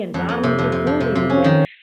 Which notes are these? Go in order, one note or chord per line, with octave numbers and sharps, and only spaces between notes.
F2
F2
C3
F2
C3
F3
C3
C3
C#4
D#3